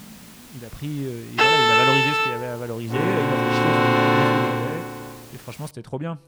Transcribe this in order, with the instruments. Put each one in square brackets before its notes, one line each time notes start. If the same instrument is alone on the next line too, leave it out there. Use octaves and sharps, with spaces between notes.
[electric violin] A4 E6
[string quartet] A#2 D3 C4 F#4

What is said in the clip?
il, a pris, euh, et voilà, il a valorisé ce qu'il avait à valoriser. Il m'a fait chier sur les défauts que j'avais. Et franchement, c'était trop bien.